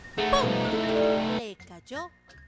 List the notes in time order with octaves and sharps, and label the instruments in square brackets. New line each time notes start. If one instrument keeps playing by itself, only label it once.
[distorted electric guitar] A3 D#4 [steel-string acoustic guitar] G#4 D#5 F#5
[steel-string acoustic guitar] B2 F3 G3
E4 A4 E5
[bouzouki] G3